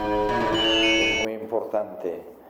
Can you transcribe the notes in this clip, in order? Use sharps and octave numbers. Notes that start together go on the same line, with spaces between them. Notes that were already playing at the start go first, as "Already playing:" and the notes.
Already playing: G#2
A#2
A2
A2 F#7
F7
E7
C#7 D#7
C#7 D#7